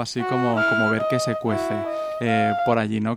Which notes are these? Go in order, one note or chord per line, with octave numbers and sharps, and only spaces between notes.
F#4
E4 F6
D#5
E4 F#4
D#5
F5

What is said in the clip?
así como, como ver qué se cuece eh, por allí, ¿no?